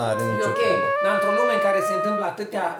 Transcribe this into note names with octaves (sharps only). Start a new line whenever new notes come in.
C5
C#5
D5
D#5